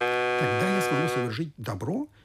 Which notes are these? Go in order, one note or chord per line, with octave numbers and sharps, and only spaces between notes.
B2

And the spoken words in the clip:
Тогда я смогу совершить добро